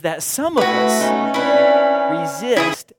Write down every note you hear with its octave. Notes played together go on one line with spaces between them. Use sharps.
A3 E4 F#4 B4
A3 B3 C#4 D#4
C4 D4 E4 B4
C#3 E4 G#4 D#6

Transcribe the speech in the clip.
that some of us resist